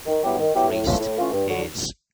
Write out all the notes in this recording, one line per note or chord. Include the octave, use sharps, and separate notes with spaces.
D#3
F#3 B3 E4 G4
D#3
F#3 B3 E4 G4
A2
E3 A3 C#4 F4
A2
E3 A3 C#4 F4
G2
D3 F#3